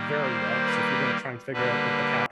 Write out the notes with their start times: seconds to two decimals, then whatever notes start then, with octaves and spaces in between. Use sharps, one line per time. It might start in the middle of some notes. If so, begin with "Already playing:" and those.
Already playing: D#3 G3 A#3
0.22 C5
0.65 B4
1.52 D3 G3 A#3 B4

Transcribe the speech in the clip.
very well. So if you're going to try and figure out what the cap